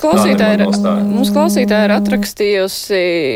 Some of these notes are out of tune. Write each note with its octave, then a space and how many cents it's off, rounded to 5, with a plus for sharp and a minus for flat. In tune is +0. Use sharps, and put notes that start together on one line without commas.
G#3 -35